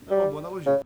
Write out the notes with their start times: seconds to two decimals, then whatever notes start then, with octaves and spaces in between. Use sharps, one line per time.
0.11 G3
0.66 C#3